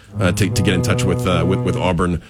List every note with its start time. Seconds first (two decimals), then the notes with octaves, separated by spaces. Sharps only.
0.10 G#2
0.51 B2
1.31 B2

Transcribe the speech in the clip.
uh, to, to get in touch with, uh, with, with Auburn